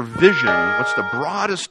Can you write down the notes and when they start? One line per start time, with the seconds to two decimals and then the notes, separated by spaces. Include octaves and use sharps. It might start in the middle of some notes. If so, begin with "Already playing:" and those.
0.13 A#4
0.47 G#4 D5 D#5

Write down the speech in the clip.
vision? What's the broadest